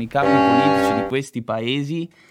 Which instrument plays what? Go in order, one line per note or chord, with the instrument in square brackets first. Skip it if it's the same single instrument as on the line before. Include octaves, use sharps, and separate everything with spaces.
[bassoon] G2 [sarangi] C#4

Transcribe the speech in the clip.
i capi politici di questi paesi